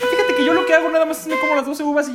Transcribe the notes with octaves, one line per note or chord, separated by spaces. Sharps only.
B4
C5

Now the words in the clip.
Fíjate que yo lo que hago nada más es me como las 12 uvas y